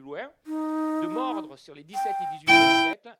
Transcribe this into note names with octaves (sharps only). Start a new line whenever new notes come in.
D#4
G5
E4 G5